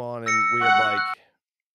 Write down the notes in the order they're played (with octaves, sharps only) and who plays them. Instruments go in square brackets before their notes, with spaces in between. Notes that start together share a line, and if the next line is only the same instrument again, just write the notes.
[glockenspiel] E6 A#6 C#7
[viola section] F#5 [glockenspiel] C#6
[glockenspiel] F#6